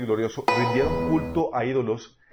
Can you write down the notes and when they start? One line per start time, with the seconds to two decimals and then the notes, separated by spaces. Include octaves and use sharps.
0.48 B4
0.81 E2 G#3